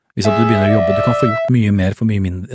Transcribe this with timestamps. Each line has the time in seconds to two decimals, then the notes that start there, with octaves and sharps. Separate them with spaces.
0.25 G#4 E5
0.68 D5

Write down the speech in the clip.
Hvis at du begynner å jobbe, du kan få gjort mye mer for mye mindre,